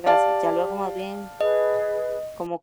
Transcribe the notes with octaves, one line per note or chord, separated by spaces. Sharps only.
G4 D5 F5 A5
G#4 B4 D#5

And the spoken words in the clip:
gracia, ya luego más bien como